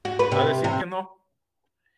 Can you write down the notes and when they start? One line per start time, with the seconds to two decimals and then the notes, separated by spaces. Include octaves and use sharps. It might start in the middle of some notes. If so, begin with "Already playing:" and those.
0.05 F#4
0.19 B4
0.32 C3
0.64 C3